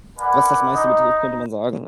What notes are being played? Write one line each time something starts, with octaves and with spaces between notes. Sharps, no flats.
A#4 B4 D5 F#5 G#5 B5
D#4